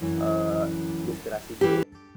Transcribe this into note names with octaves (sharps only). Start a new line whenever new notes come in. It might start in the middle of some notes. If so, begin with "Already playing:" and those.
Already playing: F#2 E3
E3 G4